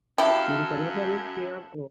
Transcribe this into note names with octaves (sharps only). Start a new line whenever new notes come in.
F#2 E4 G4 A4 F5